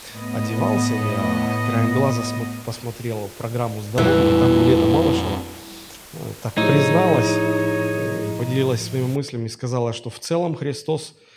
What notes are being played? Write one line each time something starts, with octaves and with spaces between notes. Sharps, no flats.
A2 B3 D#5
F2 A#2 E3 G3
A2 F3 D#4 E4 G4 G#4 C#5